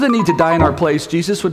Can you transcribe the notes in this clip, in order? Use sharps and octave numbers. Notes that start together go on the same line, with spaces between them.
D6
B5
A#5
B5
B5
F2 D3 F#3 D4 F4 A#5